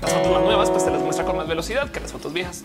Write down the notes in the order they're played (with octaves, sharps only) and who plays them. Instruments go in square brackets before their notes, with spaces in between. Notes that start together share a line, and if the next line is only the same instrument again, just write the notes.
[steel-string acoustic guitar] E3 C#4 [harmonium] F#3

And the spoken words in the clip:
Las fotos más nuevas pues te las muestra con más velocidad que las fotos viejas.